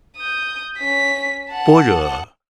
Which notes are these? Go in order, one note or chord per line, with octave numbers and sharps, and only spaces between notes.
D#6 G6
C#4 B6
F#5 A5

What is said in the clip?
般若